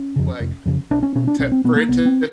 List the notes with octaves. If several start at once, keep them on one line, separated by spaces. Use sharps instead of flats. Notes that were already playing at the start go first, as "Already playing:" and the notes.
Already playing: C#4
F2 C#3
F1
F2 C#3
B1 D4
C#4
B2 C#4
D4
B1 C#4
C4
B2 B3
A#3
C2 B3
C4